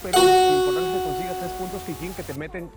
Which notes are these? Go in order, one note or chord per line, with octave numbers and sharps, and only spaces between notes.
F#4 F#5